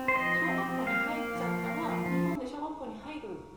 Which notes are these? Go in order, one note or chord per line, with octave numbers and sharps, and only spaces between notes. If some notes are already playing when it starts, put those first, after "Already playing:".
Already playing: C4
C5
F3 D#5
C4
C4
A#3 F5
A#3
F3
A#3
F3
F3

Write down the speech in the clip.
小学校に入っちゃったら日本で小学校に入る